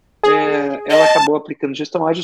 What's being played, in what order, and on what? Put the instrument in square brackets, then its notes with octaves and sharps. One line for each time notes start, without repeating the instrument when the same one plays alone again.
[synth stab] G#4
[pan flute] D#5 [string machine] A5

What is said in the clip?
é, ela acabou aplicando gestão ágil.